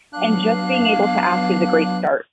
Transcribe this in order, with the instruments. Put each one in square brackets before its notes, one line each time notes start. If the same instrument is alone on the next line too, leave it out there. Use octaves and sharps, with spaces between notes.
[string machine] F#3 B3 [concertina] D4 F#6 [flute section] F5